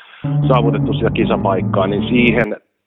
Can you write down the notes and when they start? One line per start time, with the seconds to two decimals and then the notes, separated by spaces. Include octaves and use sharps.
0.24 D3 C#4
0.43 D2 D4
0.62 C#3 C#4
0.82 G1 B3
1.01 B1
1.21 B2 G3
1.40 A2
1.60 A2
1.79 D2 G3
1.98 D2 A3
2.18 F#1 A3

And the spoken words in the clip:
saavutettu sitä kisapaikkaa, niin siihen